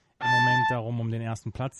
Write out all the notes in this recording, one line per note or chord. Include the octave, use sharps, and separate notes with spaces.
A5